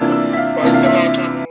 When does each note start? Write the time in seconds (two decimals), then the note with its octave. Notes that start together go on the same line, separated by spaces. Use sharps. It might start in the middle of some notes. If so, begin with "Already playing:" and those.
Already playing: C3 E3 A#3 D4 F4 E6
0.12 E6
0.33 E5
0.37 F5
0.62 C3 E3 A#3 D4 F4 E5
0.74 F5
0.86 E5